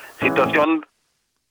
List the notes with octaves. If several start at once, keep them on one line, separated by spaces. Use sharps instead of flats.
E3 G#3 B3 C#4
C#4
C4